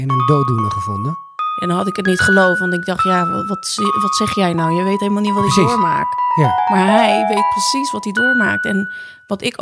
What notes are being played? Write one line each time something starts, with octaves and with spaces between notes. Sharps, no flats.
C#6
D#6
C#6
D#6
G#6
F#6
E6
D#6
C#6
D#6
B5
B5
C#6
D#6
B5
B5
B5
A#5
F#5
G#5
A#5
G#5
E5
G#5
F#5
G#5
B5
F#6